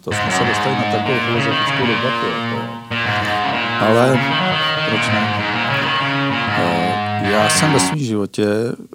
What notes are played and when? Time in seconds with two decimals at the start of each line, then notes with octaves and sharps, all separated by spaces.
0.11 G#2
0.28 F#2
0.43 G#2
1.05 A#2
1.36 C#3
1.51 D#3
1.66 C#3
1.82 A#2
2.91 A#2
3.06 G#2
3.22 G#2
3.44 C#3
3.53 A#2
4.14 C#3
4.31 D#3
4.40 F#3
4.52 D#3
4.77 D#3
4.92 A#2
5.08 G#2
5.39 G#2
5.54 A#2
5.70 C#3
5.81 F#3
5.84 D#3
6.00 C#3
6.31 A#2
6.48 G#2
7.24 G#2
7.40 D#3
7.55 F#2